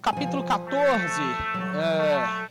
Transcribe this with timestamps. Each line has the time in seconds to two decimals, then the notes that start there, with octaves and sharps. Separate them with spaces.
0.13 F3 G#5
0.67 A3
1.54 F#3
1.98 A3